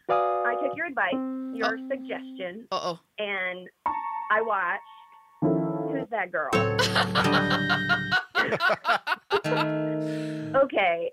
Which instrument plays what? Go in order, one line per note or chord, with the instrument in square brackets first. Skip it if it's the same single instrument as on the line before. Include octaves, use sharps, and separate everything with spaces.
[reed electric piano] F#4 B4 D5 F5 G#5 D#6
C4
[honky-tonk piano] A5 A#5 C#6
D#3 F3 C#4 E4 A4
[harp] C#2 A2 F#3 [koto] C4 [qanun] A4 C#5
[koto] D3 G3 D#5 [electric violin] G6 A#6
[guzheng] D#3 A3